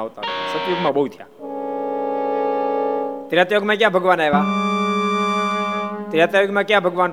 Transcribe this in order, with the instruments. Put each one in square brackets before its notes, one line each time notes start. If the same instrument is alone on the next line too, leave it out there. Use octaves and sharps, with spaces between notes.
[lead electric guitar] A#4 C#5
[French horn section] D3 G#3 C#4 A4 B4 D5
[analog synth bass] G3 [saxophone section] G#3 [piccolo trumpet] D6